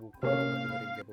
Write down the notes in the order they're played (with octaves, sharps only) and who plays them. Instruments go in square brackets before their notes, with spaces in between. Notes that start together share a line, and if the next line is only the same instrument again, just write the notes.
[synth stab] C3 A#3 C#4 [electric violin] F5